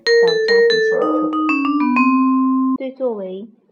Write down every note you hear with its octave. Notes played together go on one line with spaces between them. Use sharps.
A#4
A4
A#4
A4
D#4
D#4
C#4
D4
B3
C4